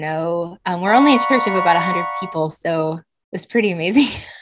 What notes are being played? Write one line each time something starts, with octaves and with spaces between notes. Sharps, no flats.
D5 F5 F#5 A#5 B5 C#6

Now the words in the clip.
know. Um, we're only a church of about a 100 people, so it was pretty amazing.